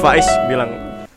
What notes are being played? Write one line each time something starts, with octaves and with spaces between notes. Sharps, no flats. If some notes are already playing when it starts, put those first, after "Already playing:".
Already playing: G#2 F#3 C#5
F#5
E5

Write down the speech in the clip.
Faiz bilang